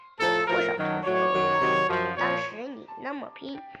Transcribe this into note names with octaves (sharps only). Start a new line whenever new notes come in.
A2 F3 A4
A2 F3 A#4
F#2 D#3 F#3
A2 F#3 C#5
F#2 D#3 F#3
C3 D#3 F#3
F#2 F3
A#2 F3 C#5